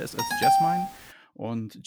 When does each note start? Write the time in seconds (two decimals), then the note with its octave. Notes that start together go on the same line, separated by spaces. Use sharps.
0.19 A#5
0.31 G#5
0.43 G5